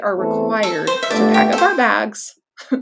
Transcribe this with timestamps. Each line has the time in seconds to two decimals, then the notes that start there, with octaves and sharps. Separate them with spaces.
0.15 E2 E3 A3 C4 A4
0.63 A4
0.87 C5
1.03 E5
1.10 G1 G2 D3 A3 D5
1.34 G4
1.52 A4
1.58 C5